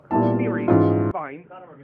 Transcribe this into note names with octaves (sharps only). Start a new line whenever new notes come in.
A#2 G3 B3 E4 A5
G#2 E3 G#3 C#4 F4